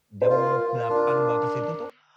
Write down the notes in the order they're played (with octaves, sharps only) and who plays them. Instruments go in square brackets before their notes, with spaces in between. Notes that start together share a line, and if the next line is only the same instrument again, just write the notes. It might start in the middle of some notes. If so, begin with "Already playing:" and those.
[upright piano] C5
[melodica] F4 [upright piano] A#4
[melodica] F4
[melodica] D4 [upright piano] A#4